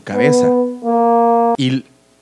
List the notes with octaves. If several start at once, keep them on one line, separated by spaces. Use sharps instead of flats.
B3
A#3